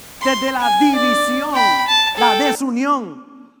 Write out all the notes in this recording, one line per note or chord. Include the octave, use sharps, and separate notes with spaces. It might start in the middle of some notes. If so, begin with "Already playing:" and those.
C6
G#5
D5
G5 B5
A5
A4 G5